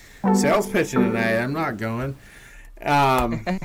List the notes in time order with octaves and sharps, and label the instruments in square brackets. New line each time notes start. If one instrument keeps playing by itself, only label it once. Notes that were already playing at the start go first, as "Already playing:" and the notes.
[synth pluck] G3 B3 F#4 A4
G3 B3 F#4 A4